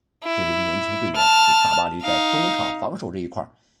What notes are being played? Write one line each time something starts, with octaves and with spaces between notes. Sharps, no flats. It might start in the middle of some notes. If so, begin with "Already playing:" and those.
E4
A5 F6
D#4 F5